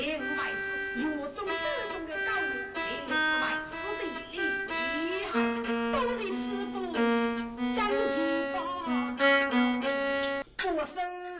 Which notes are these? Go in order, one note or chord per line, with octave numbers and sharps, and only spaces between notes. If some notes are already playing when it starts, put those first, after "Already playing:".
G4
E4
G4
E4
D#4
E4
G4
E4
A#3
A#3
B3
A#3
B3
C#4
B3
C#4
B3
C#4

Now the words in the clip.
另外是岳中北宋的高明，这是外师的厉害。都是师傅将计把大怒，不收